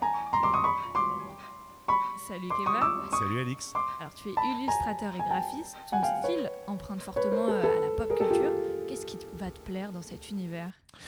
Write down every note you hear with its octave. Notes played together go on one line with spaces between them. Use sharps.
G#5 A#5
A#5 C6
C6 D6
C#6 D#6
B5 C#6
C6 D6
B5 C#6
C6 D6
C#6 D#6
D6 E6
C#6 D#6
C6 D6
A5 B5
G#5 A#5
G#5
G5 A5
F#5 G#5
F5 G5
B4 C#5
B4 C#5
A#4 C5
A4 B4
A4 B4
G#4 A#4
G4 A4
F4 G4
F4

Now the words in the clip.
Salut Kebab. Salut Alix. Alors tu es illustrateur et graphiste, ton style emprunte fortement euh, à la pop culture. Qu'est-ce qui va te plaire dans cet univers?